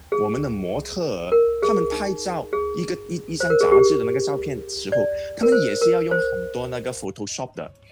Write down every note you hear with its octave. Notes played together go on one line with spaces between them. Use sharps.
G#4
A#4
G#4
D#4
G#4
C5
A#4
G#4
G4
D5
A#4
C5
A#4
C5